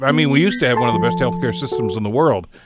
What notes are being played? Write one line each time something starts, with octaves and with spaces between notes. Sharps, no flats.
B3
G6 A#6 B6
A4 A5 C6
F3
F#4 A4